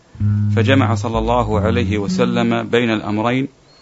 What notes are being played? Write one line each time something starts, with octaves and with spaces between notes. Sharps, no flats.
G#2
A1
F#2
F#3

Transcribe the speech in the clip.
فجمع صلى الله عليه وسلم بين الأمرين